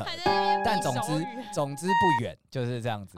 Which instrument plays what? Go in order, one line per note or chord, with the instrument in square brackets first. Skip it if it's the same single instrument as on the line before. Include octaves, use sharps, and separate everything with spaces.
[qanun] G3 [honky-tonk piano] G#5
[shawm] A#5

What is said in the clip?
还在那边，但总之，总之不远，就是这样子。